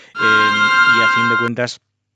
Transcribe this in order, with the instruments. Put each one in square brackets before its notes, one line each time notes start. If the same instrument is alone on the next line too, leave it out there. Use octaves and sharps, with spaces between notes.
[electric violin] C5 F6